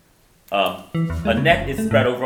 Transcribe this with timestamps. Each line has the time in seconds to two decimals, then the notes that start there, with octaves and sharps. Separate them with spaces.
0.95 E3
1.10 E2
1.25 G#3
1.37 C#3
1.51 F#1
1.78 A3
1.91 A2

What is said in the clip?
Um, a net is spread over